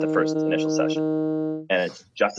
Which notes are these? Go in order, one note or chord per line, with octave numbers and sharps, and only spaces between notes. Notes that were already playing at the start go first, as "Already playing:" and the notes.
Already playing: D#3
D#3
D#3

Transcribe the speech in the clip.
the first initial session. And it's just